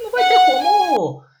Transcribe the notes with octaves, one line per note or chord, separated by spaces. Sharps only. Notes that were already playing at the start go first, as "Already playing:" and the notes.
F#5
G#5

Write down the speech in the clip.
não vai ter como.